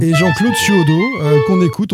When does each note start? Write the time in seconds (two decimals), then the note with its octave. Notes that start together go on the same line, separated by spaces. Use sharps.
0.12 E5
0.25 A5
0.37 G#5
0.49 A#4 A5
0.86 A#5
0.99 C6
1.11 C#6
1.24 A4